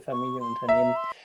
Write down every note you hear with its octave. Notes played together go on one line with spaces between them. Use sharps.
C#6
C6
E5 A#5
C6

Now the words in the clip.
Familienunternehmen